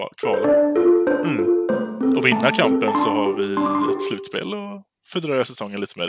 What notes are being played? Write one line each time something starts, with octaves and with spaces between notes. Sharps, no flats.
A4
C5
D4 D5
F4 A4
D4 C5
F4 A4
A3 C5
C4 A4
A3 A5
C4 A4
A5
D4 C6
G4
D4 C6
D6
C6
G4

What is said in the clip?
kvala. Mm. Och vinna kampen så har vi ett slutspel och fördröja säsongen lite mer.